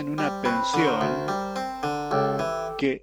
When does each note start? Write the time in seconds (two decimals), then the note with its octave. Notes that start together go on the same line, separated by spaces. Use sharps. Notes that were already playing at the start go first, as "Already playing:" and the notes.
Already playing: C5
0.18 G3
0.45 C4 B4 C#5
0.74 D3
0.79 C#5
0.87 A#4 C5
1.01 D2
1.28 G3
1.56 C4
1.83 D3
2.11 C#2 G4 A4
2.39 E3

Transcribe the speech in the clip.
en una pensión que